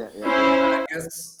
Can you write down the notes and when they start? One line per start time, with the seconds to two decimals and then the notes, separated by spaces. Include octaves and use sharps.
0.24 C#4 E4 C5